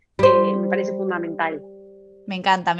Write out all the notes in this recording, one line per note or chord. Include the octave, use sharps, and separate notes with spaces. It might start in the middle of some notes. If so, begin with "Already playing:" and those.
G3 C5